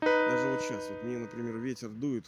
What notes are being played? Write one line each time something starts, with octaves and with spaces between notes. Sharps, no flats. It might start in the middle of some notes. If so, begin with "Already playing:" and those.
D#4 B4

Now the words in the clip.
Даже вот сейчас, вот мне, например, ветер дует,